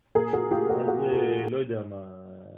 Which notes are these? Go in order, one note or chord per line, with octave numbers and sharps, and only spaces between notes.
A#2 G#4 A#4
F#4 G#4
A3 F4 G4
F#4 G#4
A#2 F#4 G#4
G4 A4
A3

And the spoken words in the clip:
אז אה, לא יודע מה,